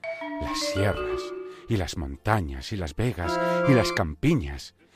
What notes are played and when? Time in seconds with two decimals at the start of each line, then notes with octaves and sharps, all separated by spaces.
0.04 E5
0.21 D4
0.48 D#4
0.61 D5
0.77 A4
0.97 F#4
1.10 F4
3.23 F3 E4 F5
3.64 C6 D6